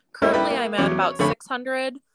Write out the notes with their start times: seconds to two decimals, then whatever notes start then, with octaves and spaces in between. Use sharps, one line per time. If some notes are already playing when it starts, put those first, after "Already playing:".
0.22 G3 A3 A#3 D#4 E4
0.34 G3 E4 G4 B4
0.50 A#3
0.78 E2 F#3 C#4 D6
1.01 C#5
1.19 F2 D3 A3 C#5 B5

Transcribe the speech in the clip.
Currently, I'm at about 600.